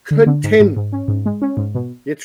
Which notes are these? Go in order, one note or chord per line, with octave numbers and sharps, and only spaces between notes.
D3
D3
G#2
G#2
G#2
C#4
G#2
G#3
C#4
G#2
B2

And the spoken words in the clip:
könnten, Jetzt